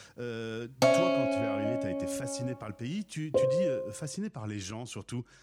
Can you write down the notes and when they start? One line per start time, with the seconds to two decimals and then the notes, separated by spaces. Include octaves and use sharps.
0.82 C#4 C5 E5
1.64 D#5
3.34 C5